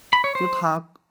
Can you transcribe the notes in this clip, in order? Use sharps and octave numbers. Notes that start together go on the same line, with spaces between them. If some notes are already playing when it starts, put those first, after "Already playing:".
B5
C#5
C5